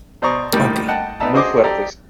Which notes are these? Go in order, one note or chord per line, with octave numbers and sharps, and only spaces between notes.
B2 C5 D5 A#5 C#6 D#6
D2 A2 D#3 G3 A#3
D#5 F#5 G5 A5
B3 D#4 D5 E5 A5 A#5
F#4 G#4 C5 D#5 D6
G4 A4 D5 A#5